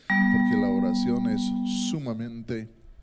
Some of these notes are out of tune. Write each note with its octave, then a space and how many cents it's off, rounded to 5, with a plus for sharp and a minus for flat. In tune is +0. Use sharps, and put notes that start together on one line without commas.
G3 +0 B3 -20